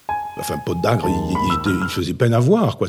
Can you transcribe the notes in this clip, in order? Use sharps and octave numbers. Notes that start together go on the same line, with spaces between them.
G#5
D#2 D#3 G#3 A5
B5
E6
F6
F6